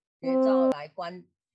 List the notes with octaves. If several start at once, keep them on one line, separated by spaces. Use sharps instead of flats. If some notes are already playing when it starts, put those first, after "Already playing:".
C4